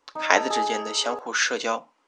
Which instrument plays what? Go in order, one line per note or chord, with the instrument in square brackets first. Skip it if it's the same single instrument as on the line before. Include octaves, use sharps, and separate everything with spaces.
[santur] D#4
A4
G#4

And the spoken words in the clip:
孩子之间的相互社交